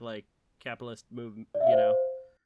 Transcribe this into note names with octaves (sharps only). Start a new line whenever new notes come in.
D5
E5
F5
C5